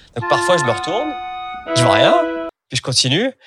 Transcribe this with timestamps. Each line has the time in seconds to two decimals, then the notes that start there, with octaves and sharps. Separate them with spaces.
0.22 F4 A5
0.64 F#5 D#6
1.67 E4 B4 E5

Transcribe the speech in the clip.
Donc parfois, je me retourne, je vois rien, puis je continue.